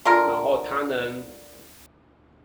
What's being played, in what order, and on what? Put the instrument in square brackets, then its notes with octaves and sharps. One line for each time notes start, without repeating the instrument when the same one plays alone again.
[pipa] D3 G#3 F4 A#4